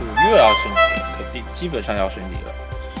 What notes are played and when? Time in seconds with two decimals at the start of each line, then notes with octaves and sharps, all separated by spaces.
0.17 A5
0.47 C6
0.76 E5